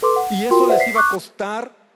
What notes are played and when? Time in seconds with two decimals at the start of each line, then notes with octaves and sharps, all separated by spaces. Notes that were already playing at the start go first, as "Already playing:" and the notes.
0.02 A4 B4 C6 D6
0.16 F#5
0.51 F4 F#4 A#4 G5 C6
0.67 B4 C5 D5 E5 F#5
0.80 B6 C7
0.95 C#6 D6 F#6